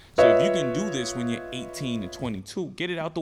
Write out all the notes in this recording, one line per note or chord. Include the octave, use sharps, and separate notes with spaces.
F4 B4 C#5 D#5 E5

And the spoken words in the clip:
So if you can do this when you're 18 to 22, get it out the